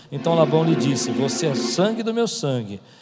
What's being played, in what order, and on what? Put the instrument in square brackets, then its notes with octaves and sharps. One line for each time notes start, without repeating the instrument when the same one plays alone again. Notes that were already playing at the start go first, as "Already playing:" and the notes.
[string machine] A3 A#3 C4 F4 F#4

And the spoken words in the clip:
Então Labão lhe disse: Você é sangue do meu sangue.